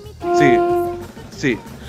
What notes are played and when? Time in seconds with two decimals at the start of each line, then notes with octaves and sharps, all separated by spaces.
0.24 F4